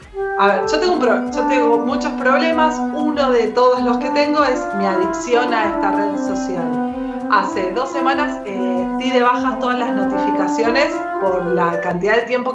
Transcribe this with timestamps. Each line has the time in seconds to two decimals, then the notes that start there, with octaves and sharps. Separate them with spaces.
0.13 G4
0.53 A4
0.86 A3
0.93 B3
1.32 D4
1.73 B3
3.72 B3
3.99 D4
4.25 D4
4.52 F4
4.91 E4
5.31 D4
5.46 F4
5.59 E4
5.72 D4
6.12 C4
6.51 B3
6.91 C4
7.07 B3
7.19 C4
7.32 D4
7.45 E4
7.71 F4
7.85 F4
7.91 E4
8.11 C4
8.50 B3
9.30 C4
9.50 A3
9.57 B3
9.78 D4
9.83 C4
10.10 D4
10.37 D4
10.63 E4
10.90 F4
11.17 G4
11.44 B4
11.70 D5